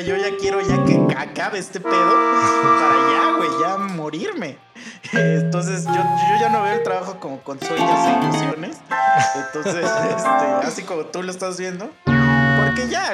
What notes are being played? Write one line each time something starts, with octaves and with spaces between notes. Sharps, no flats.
G4
G4
C#3 G3 A#3 C4 C#5
D#3 F#3 A3 C4 D4 E4
A#3 E4 A#4 D6
E3 G#4 C#5
C3 F4 G#5
A#4
G4 F#5
F3 A3 C#4 C#5
A#3 G5 A5
A3 B3 C#4 C5
D#3 C6
G#4 D#5 F#5
C5 E5 G5 A5
A3 F#4
D3 C4 C5 D6
D#2 C#3 F#4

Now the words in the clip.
yo ya quiero ya que acabe este pedo para ya, güey, ya morirme. Entonces yo, yo ya no veo el trabajo como con sueños e ilusiones. Entonces, este, así como tú lo estás viendo. Porque ya,